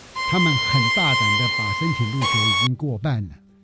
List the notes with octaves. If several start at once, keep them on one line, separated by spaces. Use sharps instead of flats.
C6
C#6